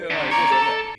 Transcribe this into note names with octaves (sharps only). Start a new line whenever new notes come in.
D3 D#3
C#5 D5 A#5
A4